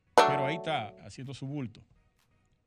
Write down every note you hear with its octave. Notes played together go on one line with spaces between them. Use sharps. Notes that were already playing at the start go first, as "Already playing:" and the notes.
F#3 A3 D4